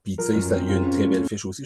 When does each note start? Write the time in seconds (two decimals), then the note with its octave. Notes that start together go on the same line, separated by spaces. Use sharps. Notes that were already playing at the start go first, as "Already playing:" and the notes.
0.18 F3 A#4
0.35 F#2
0.53 C4
0.69 C#3 F4
0.87 C#4
1.04 A3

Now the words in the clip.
Puis, tu sais, il y a une très belle fiche aussi.